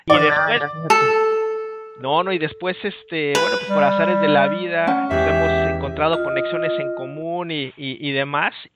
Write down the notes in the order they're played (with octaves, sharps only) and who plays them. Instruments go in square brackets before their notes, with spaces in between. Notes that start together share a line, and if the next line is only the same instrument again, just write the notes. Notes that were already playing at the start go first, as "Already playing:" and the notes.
[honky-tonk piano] D5
[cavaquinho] A4
B4
[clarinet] G3
[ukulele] C#4 F#5
[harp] E2 G#3 [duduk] G4 [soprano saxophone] E5
[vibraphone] F4 [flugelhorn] D#5